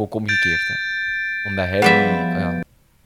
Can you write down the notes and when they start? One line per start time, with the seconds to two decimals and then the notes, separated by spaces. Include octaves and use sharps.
0.29 G6 A6 D7
1.82 F3 G3 B3 G#4 B4 D5 E5 F#5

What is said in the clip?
ook omgekeerd. Hè. Omdat hij niet... ah ja,